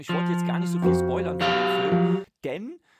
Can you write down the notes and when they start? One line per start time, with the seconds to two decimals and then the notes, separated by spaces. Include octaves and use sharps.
0.09 F3
0.82 F2 F#4 C5
1.41 F#3 G4 F5
1.91 F3